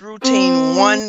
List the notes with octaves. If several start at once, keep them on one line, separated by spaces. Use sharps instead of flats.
C4